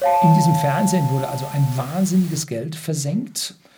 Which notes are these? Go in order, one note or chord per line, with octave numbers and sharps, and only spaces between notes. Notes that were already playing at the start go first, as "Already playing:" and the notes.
C#5 F5 A5